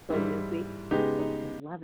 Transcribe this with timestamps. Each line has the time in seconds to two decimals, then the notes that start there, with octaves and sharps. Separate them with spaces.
0.10 G#2 E3 G3 E4
0.91 C#3 G#3 B3 D#4 G4
1.19 D#4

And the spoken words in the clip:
told Newsweek, I love